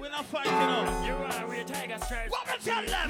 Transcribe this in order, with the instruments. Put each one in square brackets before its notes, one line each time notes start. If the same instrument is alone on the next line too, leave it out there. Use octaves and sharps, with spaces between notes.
[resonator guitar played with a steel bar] F2 B2 F#3 G#4 A4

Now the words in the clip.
We're not fighting up. You are with tiger stripes. What me tell them?